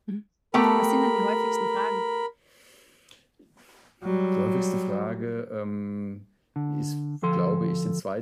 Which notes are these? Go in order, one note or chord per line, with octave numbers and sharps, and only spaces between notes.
A3 B3 G4 A#4 B5
F#3 G3
D3
D2 F3 A4 C6